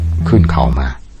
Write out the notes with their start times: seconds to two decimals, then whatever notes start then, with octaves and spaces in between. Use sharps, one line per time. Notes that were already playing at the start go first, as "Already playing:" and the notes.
Already playing: E2
0.21 E3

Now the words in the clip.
ขึ้นเขามา